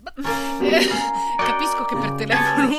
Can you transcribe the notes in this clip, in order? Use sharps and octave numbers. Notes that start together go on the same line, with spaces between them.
A#3 C#4 A#5 A6 D7
B3 F#4 G4
F5 G#5 A#5
F#4 A#4 D5 D#5 G5
C#3
B3 G4 C#5 G#5 A5